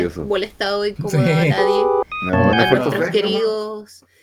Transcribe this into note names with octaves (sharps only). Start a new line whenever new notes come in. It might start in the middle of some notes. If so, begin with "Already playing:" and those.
G4 G#4 B4
D#6
F#2 B2 A#3 C#5 A5
F#5 G#5 G6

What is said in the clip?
molestado o incomodado Sí. a nadie. No, a no fue nuestros queridos